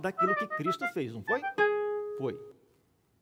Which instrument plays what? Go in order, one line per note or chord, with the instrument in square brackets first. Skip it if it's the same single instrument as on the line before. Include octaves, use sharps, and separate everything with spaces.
[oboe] E5
D#5
D5
D#5
E5
F5
A5
G5
[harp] G#4 [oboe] G#5